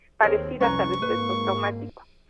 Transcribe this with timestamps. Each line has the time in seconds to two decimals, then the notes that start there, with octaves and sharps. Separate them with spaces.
0.23 D#2 C4 G#4 A#4 C#5
0.61 C2 F2 C#4 B4 A#5 C#6
1.02 G#1 G#2 A#3 B4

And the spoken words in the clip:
parecidas al estrés postraumático.